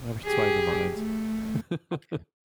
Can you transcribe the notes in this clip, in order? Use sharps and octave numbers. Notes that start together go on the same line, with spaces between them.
G4 G#4
A3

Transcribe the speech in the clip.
Dann habe ich zwei Nummer eins.